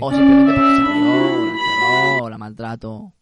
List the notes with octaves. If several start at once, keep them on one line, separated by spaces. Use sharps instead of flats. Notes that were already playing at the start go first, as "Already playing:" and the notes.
C#4 D5
C#4 E5
D4 B5
F#4
E4
B5
F#4